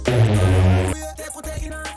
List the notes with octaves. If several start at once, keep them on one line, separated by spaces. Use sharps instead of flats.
B2
A2
G#2
F#2